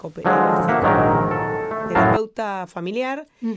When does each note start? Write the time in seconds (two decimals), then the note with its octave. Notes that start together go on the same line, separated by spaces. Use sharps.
0.25 D3 F3 F#3 G#3
0.69 A#3 E5 F#5
0.82 A#1 G#2 D#3 F#3 A#4
1.31 A4
1.71 A3
1.95 F#2 A2 F#3 A#4 F5 A5